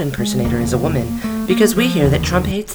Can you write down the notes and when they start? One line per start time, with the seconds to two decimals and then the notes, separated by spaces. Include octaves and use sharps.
0.18 G#3
0.44 F1 E2 C#3 A#3
1.24 A3
1.50 A#3
1.76 F3
2.03 F1 D#2 C#3 E3
2.23 D#3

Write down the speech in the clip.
impersonator is a woman because we hear that Trump hates